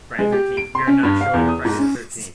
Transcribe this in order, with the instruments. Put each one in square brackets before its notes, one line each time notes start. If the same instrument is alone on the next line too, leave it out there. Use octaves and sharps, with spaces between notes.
[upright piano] G#3
G4
D7
C6
C#4
G2
F5
E2
D#6
G#2
C#4